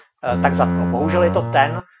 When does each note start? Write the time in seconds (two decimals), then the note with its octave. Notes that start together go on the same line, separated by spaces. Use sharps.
0.28 F2
0.99 F#2
1.35 A#2